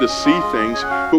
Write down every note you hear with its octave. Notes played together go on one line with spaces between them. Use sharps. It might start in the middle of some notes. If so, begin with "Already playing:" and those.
Already playing: D#5
C#4
F4
G#3
G#4
C#4 G#5
F#5
F#4 F5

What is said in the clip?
to see things. But